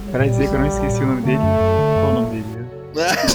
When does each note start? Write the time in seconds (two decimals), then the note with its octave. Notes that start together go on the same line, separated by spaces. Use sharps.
0.20 A#2 G3
0.37 A#1
0.55 A#1
0.72 A#1
0.90 A#2
1.07 C4
1.25 D3 A3
1.43 F#2
1.60 F#2
1.78 D3
1.95 F#2
2.13 A#3